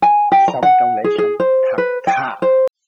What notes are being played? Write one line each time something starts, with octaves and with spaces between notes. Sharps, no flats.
G#5
G4
A#5
F#5
G#4
G#4
C5
B4
G5
C5